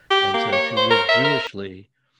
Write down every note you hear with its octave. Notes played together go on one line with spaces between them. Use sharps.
G4
A#3
C#5
C5
A#4
E5
A#4